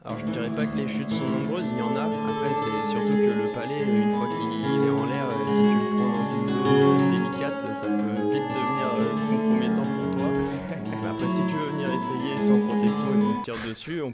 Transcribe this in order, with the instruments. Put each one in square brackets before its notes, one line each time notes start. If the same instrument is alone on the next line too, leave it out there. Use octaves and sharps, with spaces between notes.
[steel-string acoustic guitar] D2
E3
D2
D2
D2
D2
E3
D2
A3
D4
A4
A4
D3
A4
D4
A4
G#3
G#3
G#4
D4
D4
G#4
G#3
G#4
B3
E3
B3
C#3
B3
C#3
B3
C#3
G#3
F#4
G#3
D4
C#3
G#3
F#4
C#3
F#3
F#3
C#4
C#4
C#4
C#4
G#2
G#2
G#4
D4
D4
G#4
A3
D3
A3
D3
F#2
C#3
C#3
F#2
C#3
F#2
F#2
F#2
A2
E4
F#3
E4
E4
F#3
B3
E4
D4
G#3
B3
G#3
D3
G#3
B3